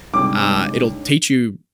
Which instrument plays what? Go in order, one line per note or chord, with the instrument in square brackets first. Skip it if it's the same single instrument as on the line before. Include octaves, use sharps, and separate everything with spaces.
[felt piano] C3 G3 [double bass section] G#3 [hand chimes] D4 D#4 C#5 [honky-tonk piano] D6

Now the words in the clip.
Uh, it'll teach you,